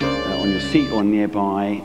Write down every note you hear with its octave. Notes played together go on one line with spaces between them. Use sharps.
C#2 C#3 A#3 D4 C5 D5